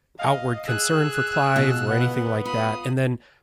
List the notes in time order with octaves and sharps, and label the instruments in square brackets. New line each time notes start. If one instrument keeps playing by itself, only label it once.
[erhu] D#5 [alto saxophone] F5
[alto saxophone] G#4 [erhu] E6 [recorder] F#6
[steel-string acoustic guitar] B2 F4
[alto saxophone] B3 [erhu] F#5
[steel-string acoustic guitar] F4 [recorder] B5 [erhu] D#6